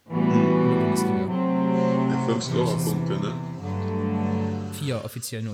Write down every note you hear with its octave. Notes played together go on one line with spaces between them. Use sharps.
A2 E3 G3 B3 F#4
C3 F#3 A3 C4
E2 C3 E3
G2 D3 F#3 A3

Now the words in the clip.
Hm. in der Bundesliga. Ja, fünf Scorerpunkte, ne? Vier offiziell nur.